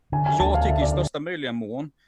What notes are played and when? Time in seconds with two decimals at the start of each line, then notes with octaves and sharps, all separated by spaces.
0.12 D3 G#5
0.26 G#5
0.40 D2 A5
0.54 F5
0.68 D3 E5
0.81 D5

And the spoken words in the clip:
jag tycker i största möjliga mån,